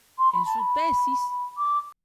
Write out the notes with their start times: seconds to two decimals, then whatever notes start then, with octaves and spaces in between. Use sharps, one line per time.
0.18 C6
0.32 B5
0.45 A5
0.58 B5
1.58 D6